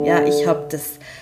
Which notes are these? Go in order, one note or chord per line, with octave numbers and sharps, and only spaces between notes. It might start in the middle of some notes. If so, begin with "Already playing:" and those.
Already playing: D3